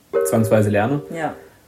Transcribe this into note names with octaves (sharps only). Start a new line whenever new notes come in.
G4 A#4 C#5